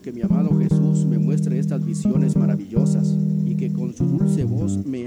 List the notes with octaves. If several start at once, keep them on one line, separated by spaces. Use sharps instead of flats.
G3
F3 G#3
D#3 G3
D#3 G3
G#3
D#3 G3
D#3 G3
D#3 G3
C#3 F3
D#3 G3
G2 A#2
G2